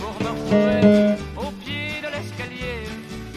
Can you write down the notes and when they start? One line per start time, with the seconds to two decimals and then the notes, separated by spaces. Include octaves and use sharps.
0.20 D2
0.51 G#3
0.82 G#3